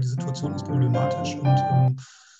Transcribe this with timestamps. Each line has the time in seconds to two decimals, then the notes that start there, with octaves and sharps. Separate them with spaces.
0.18 F3
0.43 G2
0.68 D3 F3
0.94 G2 C5 F5
1.20 D3 F3
1.45 G2 D5 G5
1.70 F3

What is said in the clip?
die Situation ist problematisch und ähm,